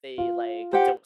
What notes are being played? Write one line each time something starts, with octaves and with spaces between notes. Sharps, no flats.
F4
G4 C5 F#5